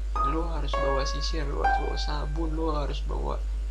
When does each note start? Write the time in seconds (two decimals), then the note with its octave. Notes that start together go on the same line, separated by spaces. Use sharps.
0.16 D#6
0.73 C#5
1.64 G5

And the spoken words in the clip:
lu harus bawa sisir lu harus bawa sabun lu harus bawa